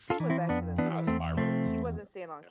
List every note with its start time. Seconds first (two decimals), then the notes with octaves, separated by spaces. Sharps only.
0.10 F4 A4
0.20 E3
0.30 C4 E4
0.49 F2 B3 D4
0.78 E3 B3 D4
1.07 E2 A3 C4
1.37 C3 F3 A3 C4
1.66 E2